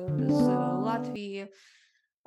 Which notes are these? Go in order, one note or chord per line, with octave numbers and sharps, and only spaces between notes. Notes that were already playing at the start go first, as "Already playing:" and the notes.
D3
C4
D4
B3